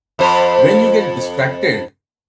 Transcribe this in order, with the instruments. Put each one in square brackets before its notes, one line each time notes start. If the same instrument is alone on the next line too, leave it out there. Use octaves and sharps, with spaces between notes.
[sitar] F2 C5